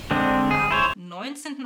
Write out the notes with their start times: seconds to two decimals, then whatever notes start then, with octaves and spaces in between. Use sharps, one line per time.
0.11 D3 G#3 C4 D4
0.51 G#4
0.71 E4 C5 C#5